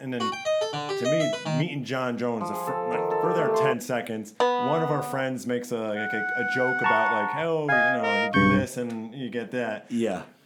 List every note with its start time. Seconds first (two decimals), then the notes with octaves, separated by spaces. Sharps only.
0.20 F#4
0.32 G5
0.45 D#5
0.61 A4
0.73 D3
0.89 G4
1.05 D#5
1.20 E5
1.33 B4
1.46 D#3
2.41 F3
2.53 G#4
2.67 A4
2.93 D#3
3.11 A4
3.23 G4
3.38 A3
3.54 C6
4.40 B3
5.96 F#5
6.84 A5 A#5 C#6
7.69 D#5 F5 G#5
8.03 A#4
8.34 B1 G2 C#6 G6